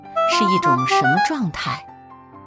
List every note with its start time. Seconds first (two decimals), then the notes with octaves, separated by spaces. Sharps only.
0.16 E5
0.32 F4
0.48 C6
0.63 F4
0.78 D6
0.90 G4
1.04 F#5
1.17 G#5